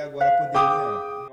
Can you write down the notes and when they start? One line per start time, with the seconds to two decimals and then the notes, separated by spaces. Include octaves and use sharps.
0.21 C5 F5
0.55 G#4 G5 D6 D#6